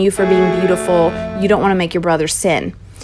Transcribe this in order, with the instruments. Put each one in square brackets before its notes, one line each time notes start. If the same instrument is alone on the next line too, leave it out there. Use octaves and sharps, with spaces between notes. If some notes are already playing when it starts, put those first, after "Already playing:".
[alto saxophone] A3 [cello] F#4 G#4
[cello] F2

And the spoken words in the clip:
you for being beautiful, you don't want to make your brother sin.